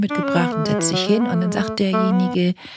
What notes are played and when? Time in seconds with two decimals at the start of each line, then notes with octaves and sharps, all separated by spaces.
0.10 D4
0.24 C#4
0.38 B3
0.52 A3
0.65 G#3
0.79 E3
0.93 F#3
1.07 G#3
1.20 B3
1.34 A3
1.48 G#3
1.61 A3
1.93 A3
2.11 B3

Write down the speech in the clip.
mitgebracht und setzt sich hin und dann sagt derjenige